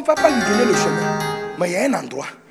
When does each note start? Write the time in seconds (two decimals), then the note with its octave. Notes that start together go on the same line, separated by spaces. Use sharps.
0.17 C#4 G4
0.29 F#4
0.41 G#3 F4
0.53 F#4
0.73 D#3 G4
1.02 D#3
1.20 G#4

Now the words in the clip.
ne va pas lui donner le chemin. Mais il y a un endroit,